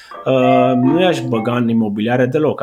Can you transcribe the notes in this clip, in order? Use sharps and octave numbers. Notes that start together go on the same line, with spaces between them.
D5 D6
F5
E4 A5 D6
G5